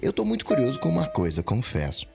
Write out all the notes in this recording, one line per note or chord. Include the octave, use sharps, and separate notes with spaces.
D#5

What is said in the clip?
Eu tô muito curioso com uma coisa, confesso.